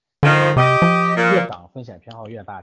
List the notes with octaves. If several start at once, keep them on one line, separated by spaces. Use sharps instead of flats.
D3 D#3 F3
C3 G4 D#5
F3
A#2